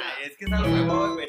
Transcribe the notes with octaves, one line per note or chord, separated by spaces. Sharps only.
C#2 F#3
B2 E3 G3 E4 C#5
E4 B4 C6